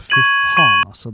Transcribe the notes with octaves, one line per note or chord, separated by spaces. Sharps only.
C#6 G#6 D#7 F#7
C#6 G#6 D#7 F#7